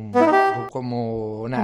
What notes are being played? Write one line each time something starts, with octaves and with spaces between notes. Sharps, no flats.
B3
E4
D#4
G4